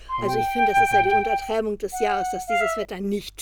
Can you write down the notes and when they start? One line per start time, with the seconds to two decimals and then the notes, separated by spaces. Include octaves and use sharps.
0.09 C6
0.27 G5
1.92 F#5
2.48 F5
2.61 E5